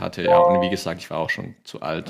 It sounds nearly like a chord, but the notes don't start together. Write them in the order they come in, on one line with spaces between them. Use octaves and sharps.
C5 A5 F5 C6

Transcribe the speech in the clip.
hatte, ja. Und wie gesagt, ich war auch schon zu alt.